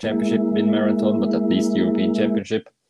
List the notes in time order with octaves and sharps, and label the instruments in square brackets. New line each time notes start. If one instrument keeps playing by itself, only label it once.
[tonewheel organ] G#3 A#3 E4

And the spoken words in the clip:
Championship in marathon, but at least European Championship.